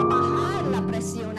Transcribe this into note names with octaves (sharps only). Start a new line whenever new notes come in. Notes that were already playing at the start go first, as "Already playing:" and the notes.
Already playing: C#3 F3 A#3 C#6 D6
D#6
F#2 D#3 G3